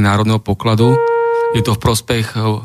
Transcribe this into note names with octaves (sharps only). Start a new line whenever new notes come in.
A#4